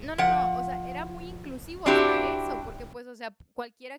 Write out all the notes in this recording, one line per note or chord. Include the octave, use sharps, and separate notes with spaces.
F3 F#5
C4 D4 E4 F#4 G4